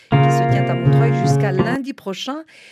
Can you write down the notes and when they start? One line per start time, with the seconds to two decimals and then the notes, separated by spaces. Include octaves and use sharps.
0.12 C#3 A#3 F4 A#4
0.49 C3
0.86 C#3
1.23 C#3
1.59 F3 A#3